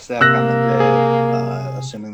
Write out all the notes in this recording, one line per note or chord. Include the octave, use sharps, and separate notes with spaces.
C3 A#3 E6 F#6 A#6
G#4